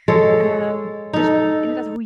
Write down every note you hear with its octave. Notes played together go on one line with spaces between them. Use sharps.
G#3 A4 C#5
D#4 A4